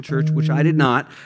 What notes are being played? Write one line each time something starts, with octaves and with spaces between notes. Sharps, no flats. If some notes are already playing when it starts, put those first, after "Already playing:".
D#3